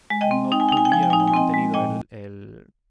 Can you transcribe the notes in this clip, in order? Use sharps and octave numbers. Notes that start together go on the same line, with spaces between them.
G#3
D#5 G5
C4
D#4 G5
G#5
G5
D#4 G#5
G5
F3 G#5
G5
D#4 G#5
G5
G#5
C4 D#5 G5
G#3
A#2 D#5 G5